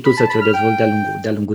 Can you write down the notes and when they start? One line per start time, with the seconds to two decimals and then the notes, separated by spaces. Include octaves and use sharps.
0.06 B5
0.18 A5
0.29 B5
0.41 F6
0.53 G5